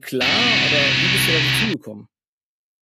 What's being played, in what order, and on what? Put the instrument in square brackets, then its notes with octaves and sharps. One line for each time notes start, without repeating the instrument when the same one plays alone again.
[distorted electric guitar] C2 F#4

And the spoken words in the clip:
klar oder wie bist du da dazugekommen?